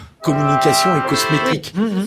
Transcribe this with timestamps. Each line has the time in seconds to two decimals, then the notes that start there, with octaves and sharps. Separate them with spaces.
0.22 G3 C4 G4 E5
1.05 A3 E4 G4 C5